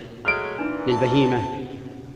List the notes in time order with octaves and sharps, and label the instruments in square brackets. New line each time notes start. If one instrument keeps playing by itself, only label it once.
[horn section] F#3 G#3 A3 [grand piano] F6 D7
[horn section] A#2 E3 [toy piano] D4 D#4 B4
[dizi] A5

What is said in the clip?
للبهيمة